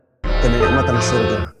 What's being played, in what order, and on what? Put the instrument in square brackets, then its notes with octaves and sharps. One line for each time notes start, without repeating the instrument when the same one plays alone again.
[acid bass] D#1 [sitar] G#2 F#3 G3
[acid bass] F2 [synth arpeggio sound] A4 D#6 G6
[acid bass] A2 [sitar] F3 F#3 A3